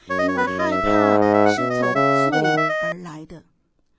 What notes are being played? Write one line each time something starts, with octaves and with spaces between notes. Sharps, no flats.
F#2 C#5
D#5
C#5
B4
F#2 C#5
D#5
E5
G#2
D#5
E5
F#5
B2 E5
D#5
C#5
C#3 E5
D#3 F#5
F#5
E5
D#5